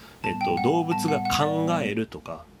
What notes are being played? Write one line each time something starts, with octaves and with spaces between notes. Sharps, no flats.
A2 G3 B3 A5
G5
F#5
A2 G3 B3 A5
F#5
F#5
D5
A2 G3 B3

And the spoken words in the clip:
えっと、動物が考えるとか、